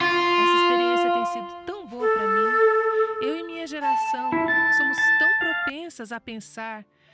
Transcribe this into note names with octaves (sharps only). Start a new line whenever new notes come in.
F4
A4
A5
E4
A5
A5
F5